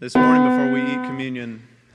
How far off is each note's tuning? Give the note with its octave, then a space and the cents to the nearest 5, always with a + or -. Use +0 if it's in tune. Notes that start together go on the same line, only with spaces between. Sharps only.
B3 +35